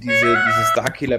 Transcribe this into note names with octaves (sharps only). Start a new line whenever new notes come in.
C#5
E5
F#5
E5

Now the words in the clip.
diese, diese Starkiller